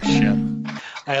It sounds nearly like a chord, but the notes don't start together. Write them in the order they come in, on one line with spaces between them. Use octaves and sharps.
G#3 C#4 D3 B3 A3